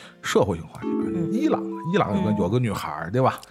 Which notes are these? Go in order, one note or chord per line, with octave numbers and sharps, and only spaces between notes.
A3 C#4 D4 E4 F#4 G#4
G3 E4 A4
B5
G3 G#3 D#5 A5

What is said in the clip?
社会性话题啊，嗯。伊朗，伊朗有个、有个女孩对吧？